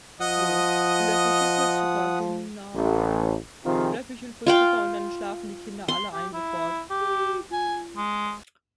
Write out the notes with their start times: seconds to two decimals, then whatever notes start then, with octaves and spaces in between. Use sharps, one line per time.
0.20 F3 D#5 F#5 D#6
2.75 A1
3.65 C3 D#3 F3 C4 F4 G#4
4.46 F4 F5 G5
5.88 C6
6.13 G4
6.34 E4
6.90 G4
7.52 G#5
7.97 G#3